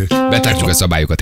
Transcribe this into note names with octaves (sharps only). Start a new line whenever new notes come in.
C4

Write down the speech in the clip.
betartjuk a szabályokat.